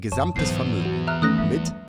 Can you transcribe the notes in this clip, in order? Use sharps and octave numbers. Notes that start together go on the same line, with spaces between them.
F#2 C#5 A5
E2 G#2 F#3 B3 C5 C7
F#4
E5 A#5 F6 F#6
D#3 A3 C#4 D#6 F#6 A#6
F3 G3 E5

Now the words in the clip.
gesamtes Vermögen mit